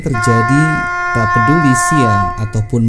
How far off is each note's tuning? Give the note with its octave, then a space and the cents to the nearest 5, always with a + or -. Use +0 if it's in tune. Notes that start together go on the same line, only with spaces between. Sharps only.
F4 +25